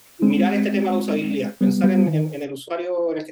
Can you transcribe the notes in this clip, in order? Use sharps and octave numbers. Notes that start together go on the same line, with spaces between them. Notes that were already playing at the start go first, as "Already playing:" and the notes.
G#3 C4
G3 B3
G3 B3
D#3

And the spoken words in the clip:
mirar este tema de la usabilidad, pensar en, en- en el usuario en el que